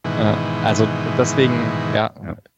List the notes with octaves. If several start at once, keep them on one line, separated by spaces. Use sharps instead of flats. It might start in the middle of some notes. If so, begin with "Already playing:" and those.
G#2 B2 D#3 E3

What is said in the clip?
Ja, also deswegen, ja, Ja.